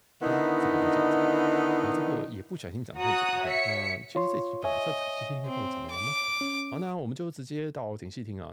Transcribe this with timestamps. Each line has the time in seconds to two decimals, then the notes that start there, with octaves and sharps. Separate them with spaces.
0.21 D3 D#3 B3 D#4 E4
3.00 F#4 C#5 A#5 D#6 F#6
3.45 C#5 E5 B6 C#7
4.15 F4 C#5 C6
4.64 C#5 D#5 E5 G#5
5.46 C4
5.90 D6
6.41 C#4